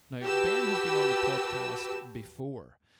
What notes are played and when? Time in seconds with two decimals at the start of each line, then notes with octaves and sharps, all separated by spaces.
0.23 F#4 G4 B4 A5 E6